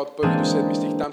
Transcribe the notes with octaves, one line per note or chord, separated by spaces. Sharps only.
E3 G#3 A#3 C4 D4 G#4